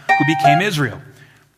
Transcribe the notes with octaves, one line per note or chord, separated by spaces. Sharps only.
G5 A#5
F5 G#5